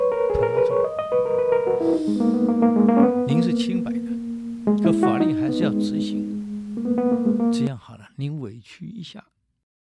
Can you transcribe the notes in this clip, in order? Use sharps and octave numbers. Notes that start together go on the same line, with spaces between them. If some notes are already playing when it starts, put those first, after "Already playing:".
Already playing: B4 C#5
A#4
G#4
A#4
B4
C#5
D#5
D#5
B4
A#4
B4
A#4
F#4
E4
D#4
G#3
B3
A#3
B3
A#3
A#3
G#3
A#3
C#4
B3
A#3
G#3
E4
F#4
D#4
B3
G#3
A#3
B3
B3
A#3
G#3
A#3